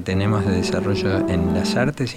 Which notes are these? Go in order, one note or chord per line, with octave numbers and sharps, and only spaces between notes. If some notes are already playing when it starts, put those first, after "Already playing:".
G2
G2
A3
F#3
F#3
F#3
E4
G2
A3
A3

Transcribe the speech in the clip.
tenemos de desarrollo en las artes